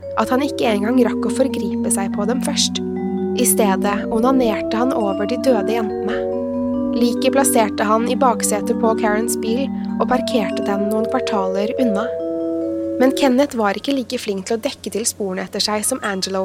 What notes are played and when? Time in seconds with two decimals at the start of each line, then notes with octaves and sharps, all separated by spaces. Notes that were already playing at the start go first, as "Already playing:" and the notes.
0.02 C#5
0.24 E4
0.46 G4
0.66 B3
0.87 B3
1.08 A#4
1.29 A#3
1.50 A#3
1.71 A#3
1.91 A#3
2.12 F#3
2.33 F#3
2.55 B3
2.75 F#4
2.96 G3
3.18 F#4
3.39 G3
3.59 B3
3.81 D5
4.01 A#4
4.23 E4
4.44 E5
4.64 E4
4.86 E5
5.06 D4
5.27 A#3
5.48 F#4
5.69 F#5
5.90 A#4
6.11 C#5
6.32 B3
6.54 B3
6.74 D4
6.95 B4
7.16 G4
7.38 D4
7.59 D4
7.79 D4
8.00 G3
8.21 B4
8.42 D4
8.63 A#3
8.84 F#4
9.05 A#3
9.26 A#3
9.48 G3
9.67 G3
9.89 A#3
10.10 E5
10.31 C#4
10.52 G4
10.73 E5
10.94 A#4
11.15 A#4
11.36 C#5
11.56 A#4
11.77 E5
11.98 B4
12.20 E4
12.40 E4
12.61 C#5
12.83 C#5
13.04 F#4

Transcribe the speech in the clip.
at han ikke engang rakk å forgripe seg på dem først. I stedet onanerte han over de døde jentene. Liket plasserte han i baksetet på Karens bil og parkerte den noen kvartaler unna. Men Kenneth var ikke like flink til å dekke til sporene etter seg som Angelo